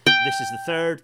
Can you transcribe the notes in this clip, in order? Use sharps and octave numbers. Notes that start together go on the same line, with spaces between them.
G5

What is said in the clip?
this is the third.